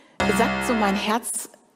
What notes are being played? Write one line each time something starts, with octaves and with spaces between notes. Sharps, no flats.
C2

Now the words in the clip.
sagt so mein Herz,